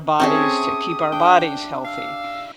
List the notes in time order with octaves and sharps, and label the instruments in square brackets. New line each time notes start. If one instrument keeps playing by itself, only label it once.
[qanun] C4 C#4 G#4 [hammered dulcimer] G4 E5 A5 [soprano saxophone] C#6 [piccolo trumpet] D#6
[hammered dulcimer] D4 [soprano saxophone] G5
[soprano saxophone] F5 [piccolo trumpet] E6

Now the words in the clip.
bodies to keep our bodies healthy.